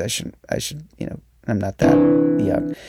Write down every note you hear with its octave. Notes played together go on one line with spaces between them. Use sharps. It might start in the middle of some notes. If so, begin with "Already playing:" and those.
E3 C4 D4